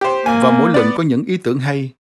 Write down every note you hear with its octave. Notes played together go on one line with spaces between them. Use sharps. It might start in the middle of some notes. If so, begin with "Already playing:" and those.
G4 C5
A#3 G#5
B3 D5